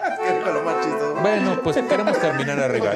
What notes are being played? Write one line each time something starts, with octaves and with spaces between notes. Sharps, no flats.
G5
F#4 A4
F#5
A3 D#5
C5
C4 F#4 A4 B4
C5
A3 B4
B4
E4 G4 C5
A5
C4
F#4 A4
C4 B5
D#4 G4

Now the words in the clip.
Es que dijo lo más chistoso. Bueno, pues queremos terminar arriba.